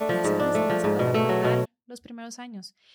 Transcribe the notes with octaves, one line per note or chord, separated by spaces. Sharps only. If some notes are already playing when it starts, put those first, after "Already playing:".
Already playing: A3 D4
F3
G#2
D4
A3
F3
G#2
B2
A3
F#3
B2